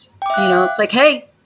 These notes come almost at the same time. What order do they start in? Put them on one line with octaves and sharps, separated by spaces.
G5 D6 E5 F#6 F5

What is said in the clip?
you know, it's like, hey,